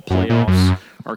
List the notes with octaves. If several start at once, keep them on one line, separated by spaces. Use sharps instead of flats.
F#2
A#2
F#2